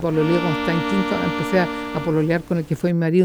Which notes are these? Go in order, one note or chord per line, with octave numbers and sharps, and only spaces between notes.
A#3 D4